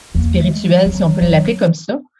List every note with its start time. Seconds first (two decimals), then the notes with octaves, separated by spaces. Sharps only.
0.15 E2 A#3
0.32 A3
0.50 G#3
0.67 F3
0.85 E2 F#3
1.21 F#2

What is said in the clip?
spirituel, si on peut l'appeler comme ça.